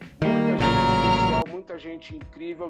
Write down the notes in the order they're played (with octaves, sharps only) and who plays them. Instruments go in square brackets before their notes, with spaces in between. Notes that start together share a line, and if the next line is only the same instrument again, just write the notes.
[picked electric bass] D#3 G3 [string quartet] A#3
[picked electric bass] A1 A#2 C#3 [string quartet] F#3 A#4 F6